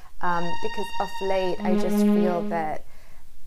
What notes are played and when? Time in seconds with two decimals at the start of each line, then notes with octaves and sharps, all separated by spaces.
0.21 A#5
1.56 G#3